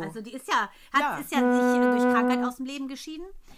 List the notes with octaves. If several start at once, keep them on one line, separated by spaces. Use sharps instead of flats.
B3